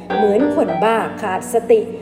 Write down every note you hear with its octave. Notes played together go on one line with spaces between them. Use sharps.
F#3 G4 B4
A#3 D4
F#3 E5 G5
A#3 D4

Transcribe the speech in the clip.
เหมือนคนบ้าขาดสติ